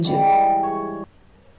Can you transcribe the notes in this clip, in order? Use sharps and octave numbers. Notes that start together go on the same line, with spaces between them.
G#2 E3 G3 D5
C#5